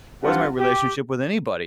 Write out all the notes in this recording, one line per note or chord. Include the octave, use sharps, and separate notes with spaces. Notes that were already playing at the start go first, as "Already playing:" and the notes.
G2 C4 F4 F#5
G4